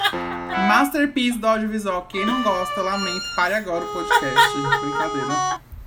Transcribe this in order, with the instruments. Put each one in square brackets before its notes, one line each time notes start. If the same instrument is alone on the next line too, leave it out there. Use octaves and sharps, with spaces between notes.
[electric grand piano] F2 F3
[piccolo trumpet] E4 [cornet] F#5
[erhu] D5
[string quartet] F6
[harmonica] G#4
F#4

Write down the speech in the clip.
Masterpiece do audiovisual. Quem não gosta, lamento, pare agora o podcast. Brincadeira.